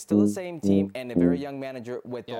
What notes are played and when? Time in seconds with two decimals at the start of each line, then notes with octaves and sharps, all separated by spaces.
0.11 G#2
0.64 G2
1.16 F2